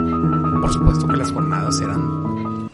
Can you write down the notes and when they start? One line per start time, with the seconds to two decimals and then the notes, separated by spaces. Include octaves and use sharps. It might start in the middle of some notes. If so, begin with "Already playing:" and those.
Already playing: E2 E6
0.13 D#6
0.22 D#3
0.32 E6
0.44 D#6
0.52 E2 C#6
0.67 D#6
0.80 D#3
1.09 F#2 E6
1.24 E6
1.38 D#3 D#6
1.52 E6
1.66 F#2 D#6
1.84 C#6
1.95 D#3 B5
2.25 A2 B5
2.45 D#6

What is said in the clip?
Por supuesto que las jornadas eran